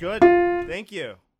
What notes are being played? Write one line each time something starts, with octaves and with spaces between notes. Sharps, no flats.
F4